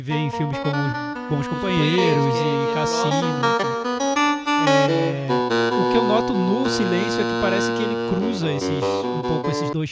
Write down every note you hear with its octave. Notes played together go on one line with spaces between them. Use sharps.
A#3
A#3
C#4
C#4
D4
D4
B3
A#3
C#4
B3
A#3
G3
A#3
B3
C#4
D4
D4
C#4
E3
B2
A#2
B2
B2
A#2
F#2
G2
F#2
G2
B2
B2
D3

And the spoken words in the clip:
vê em filmes como Os Bons Companheiros, Companheiros é- e é Cassino, próximo, né? enfim. É, o que eu noto no Silêncio é que parece que ele cruza esses um pouco esses dois